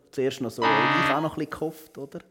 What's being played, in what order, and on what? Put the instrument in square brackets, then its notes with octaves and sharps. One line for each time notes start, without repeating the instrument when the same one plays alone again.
[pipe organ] C#3 D4 D#4 [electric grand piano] G#5 A#5 B5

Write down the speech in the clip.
Zuerst noch so, ich auch noch ein bisschen gehofft, oder?